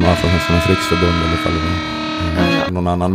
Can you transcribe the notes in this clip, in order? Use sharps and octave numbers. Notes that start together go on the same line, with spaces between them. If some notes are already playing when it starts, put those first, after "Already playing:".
D#4 E5
C#4 C#5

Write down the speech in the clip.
det var Afrosvenskarnas riksförbund eller ifall det var eh, Ja, ja. någon annan.